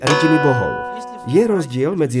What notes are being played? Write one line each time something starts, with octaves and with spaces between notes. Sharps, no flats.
F#3 B3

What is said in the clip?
rytiny bohov. Je rozdiel medzi